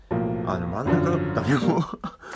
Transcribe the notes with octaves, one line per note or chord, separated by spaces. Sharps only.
B1 A2 F3 A#3
G#1 F#2 D3 F3
B2 G3 A#3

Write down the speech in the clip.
あの真ん中誰も